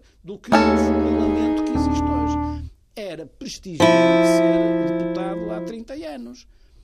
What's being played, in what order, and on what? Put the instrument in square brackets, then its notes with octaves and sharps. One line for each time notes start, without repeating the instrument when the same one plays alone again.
[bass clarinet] D#2 [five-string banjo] E3 C#4 A4 [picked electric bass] A3 [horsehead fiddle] D#4 G#4
[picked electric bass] D#1 C4 [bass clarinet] D4
[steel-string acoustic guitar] F3 E4